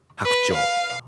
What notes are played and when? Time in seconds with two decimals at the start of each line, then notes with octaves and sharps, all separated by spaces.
0.24 B4
0.54 F5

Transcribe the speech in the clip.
白鳥。